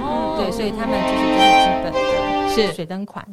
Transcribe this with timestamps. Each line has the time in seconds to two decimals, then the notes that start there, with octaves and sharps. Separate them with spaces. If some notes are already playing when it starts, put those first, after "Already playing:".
Already playing: C4 G4
0.83 A3 C4 D#4
1.38 G5
1.94 D4 G4 C5